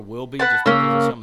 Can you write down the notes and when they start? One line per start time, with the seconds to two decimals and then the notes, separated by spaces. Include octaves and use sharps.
0.39 B4 F#5 A5
0.66 C#3 A#3 C#4 A#4 E6